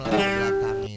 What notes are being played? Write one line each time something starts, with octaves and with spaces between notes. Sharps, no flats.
A2
G#2
G3